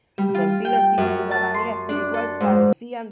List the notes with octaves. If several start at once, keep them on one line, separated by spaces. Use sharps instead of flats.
G3
F4
G5
F#2
A5
C6
D4
A4
G#2